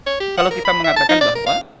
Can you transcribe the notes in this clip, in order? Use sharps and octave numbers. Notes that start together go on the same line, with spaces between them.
C#5
G4
F#5
A#4
B5
E5
A5
D#4
D5
A#4
F5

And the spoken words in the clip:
kalau kita mengatakan bahwa